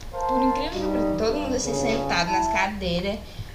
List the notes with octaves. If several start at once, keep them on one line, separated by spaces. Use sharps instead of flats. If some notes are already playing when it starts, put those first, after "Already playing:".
A#4 C5 F5 A5
G2 G3 D#4
G2
G1 G2 C#3
E4 A5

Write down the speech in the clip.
por incrível que pareça, todo mundo assim sentado nas cadeiras.